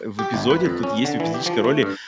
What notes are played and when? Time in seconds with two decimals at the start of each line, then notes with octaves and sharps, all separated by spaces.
0.19 G4
0.34 G1
0.50 B4
0.66 F2
0.83 C#4
1.05 D3
1.20 E3
1.34 G4
1.46 F3
1.64 A3
1.83 G2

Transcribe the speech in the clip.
в эпизоде. Тут есть в эпизодической роли